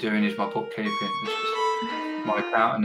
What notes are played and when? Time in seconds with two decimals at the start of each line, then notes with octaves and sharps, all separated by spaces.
0.13 A#4
0.86 C#6
1.25 A4
1.55 B5
1.89 D#4
2.24 F4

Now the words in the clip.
doing is my bookkeeping. It's just my accountant,